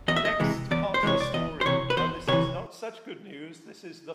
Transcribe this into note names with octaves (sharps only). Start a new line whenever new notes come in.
E2 D#5
E5
D#5
C3 E3 G#3
E2 D5
C5
C3 E3 G#3 C#5
D5
E2 D#5
C5
C3 E3 C#5
B4
E2 C5
C3 E3 C#5